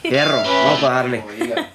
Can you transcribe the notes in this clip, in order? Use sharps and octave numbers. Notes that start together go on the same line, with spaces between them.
E5 F5
F#3 C#4 G4 B4
A2 A3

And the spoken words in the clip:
Hierro. Vamos para darle.